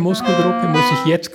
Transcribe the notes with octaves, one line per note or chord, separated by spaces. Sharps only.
A3
B3
A#3 C5
B3 B4
C4